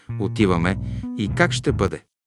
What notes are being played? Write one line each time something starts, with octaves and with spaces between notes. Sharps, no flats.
A#2
B1 G#2
B3
G#1 E2 B2 G#3
G#1 D#2 C#3